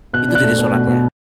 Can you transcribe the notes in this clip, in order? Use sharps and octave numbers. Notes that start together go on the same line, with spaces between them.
B2 F#6
D4
F#6
A3
B2
B2
B2